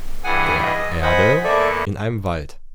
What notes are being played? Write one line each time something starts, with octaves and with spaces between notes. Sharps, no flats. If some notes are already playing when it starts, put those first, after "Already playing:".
G2 E3 G#4 F#5 G#5
D#5
C5 D#5 F#5 G#5 B5
E2 A#3 A4 D5 E5